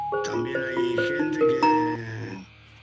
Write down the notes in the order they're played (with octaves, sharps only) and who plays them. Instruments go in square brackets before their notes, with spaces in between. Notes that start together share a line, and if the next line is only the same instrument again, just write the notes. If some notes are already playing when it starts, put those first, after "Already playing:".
Already playing: [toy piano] G#5
G#4 C5
F4
C5
F4
C5
D#4
A#4
D#4 A#5